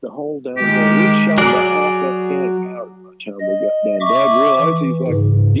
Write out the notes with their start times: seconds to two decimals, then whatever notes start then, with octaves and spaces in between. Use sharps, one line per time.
0.57 D#3 G#3 G4
1.38 F#3 F#4 G#4 D5
3.40 D#5
4.01 E5 C#6 D6
4.59 E3
5.08 G#2 C#3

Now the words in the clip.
the whole dang day. We'd shot about half that can of powder by the time we got done. Dad realized he's like, "Do